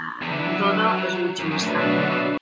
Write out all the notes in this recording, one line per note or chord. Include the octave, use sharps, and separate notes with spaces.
E2 D4 B4 E5
D3
E3
F#3
F#2
F#2
A2 F#3 D4 B4 E5
B2
D3
B2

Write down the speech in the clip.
todo es mucho más fácil.